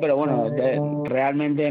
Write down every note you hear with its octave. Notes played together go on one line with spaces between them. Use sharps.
D3
D3